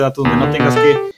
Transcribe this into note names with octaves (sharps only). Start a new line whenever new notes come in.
D#2
D3
B2
A4
G4